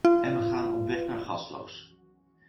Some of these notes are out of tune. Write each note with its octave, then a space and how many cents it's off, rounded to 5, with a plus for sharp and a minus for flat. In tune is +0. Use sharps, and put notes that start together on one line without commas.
F4 -30